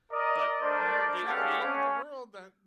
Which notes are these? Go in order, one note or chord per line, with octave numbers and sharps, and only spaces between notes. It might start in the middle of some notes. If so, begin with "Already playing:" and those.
A#4 D5 D#5
A3 D4 A#4 C5 D5
G#3 C#4 G4 A4 F5 F#5
C#4